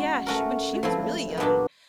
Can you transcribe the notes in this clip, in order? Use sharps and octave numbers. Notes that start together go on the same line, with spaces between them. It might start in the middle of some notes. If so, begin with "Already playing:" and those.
Already playing: G#3 C#4 F#4
A3 C#4 F#4 A#4
F3 A3 C4 E4
A#2 F#3 B3 D4 G4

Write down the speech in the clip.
yeah, sh when she I was really that. young.